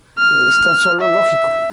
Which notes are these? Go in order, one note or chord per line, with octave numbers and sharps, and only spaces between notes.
F6
E5